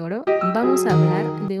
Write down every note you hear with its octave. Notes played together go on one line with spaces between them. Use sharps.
G4 D#5
E6
F#3 G#4
D#3 A#4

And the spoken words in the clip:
oro, vamos a hablar de